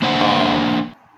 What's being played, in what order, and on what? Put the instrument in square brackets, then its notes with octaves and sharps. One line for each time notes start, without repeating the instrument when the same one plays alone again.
[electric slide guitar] A#3 D4 C5 E5 F#5 G#5